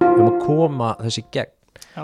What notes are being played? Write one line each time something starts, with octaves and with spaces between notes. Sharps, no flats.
F4